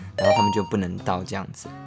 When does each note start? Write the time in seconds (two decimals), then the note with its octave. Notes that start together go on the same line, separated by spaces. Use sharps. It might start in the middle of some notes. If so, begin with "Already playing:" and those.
0.19 D5
0.24 D#5
0.30 G5
0.36 A#5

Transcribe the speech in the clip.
然后他们就不能到这样子。